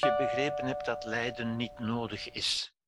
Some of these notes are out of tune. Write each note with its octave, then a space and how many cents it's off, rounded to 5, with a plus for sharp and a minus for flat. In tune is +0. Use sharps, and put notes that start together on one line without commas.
D5 +0 F#5 -20